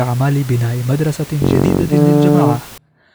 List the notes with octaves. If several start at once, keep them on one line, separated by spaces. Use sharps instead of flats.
F#1
D3